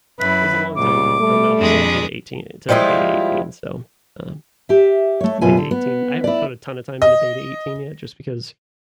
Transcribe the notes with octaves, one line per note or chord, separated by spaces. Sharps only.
F#2 E4 B4
C#2 A#2 G3 D6
G3 A3
F2 G#3 D4
F3 G3 G#3 E4 F4
G4 E5
A3 C#5
F#2 B2 F4 B4 G#5
D3
B3
E4 D5
D#5